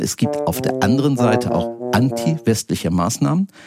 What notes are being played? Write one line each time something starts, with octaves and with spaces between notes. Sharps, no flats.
D3
C3
B2
A#2
B2
A#2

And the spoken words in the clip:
Es gibt auf der anderen Seite auch anti-westliche Maßnahmen.